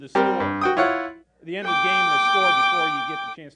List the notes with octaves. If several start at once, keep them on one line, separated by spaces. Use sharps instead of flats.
G3 C4 G4 A#4
G2
F#4 G5 D#6
E4 F4 C#5 F5 F#5
G5 D6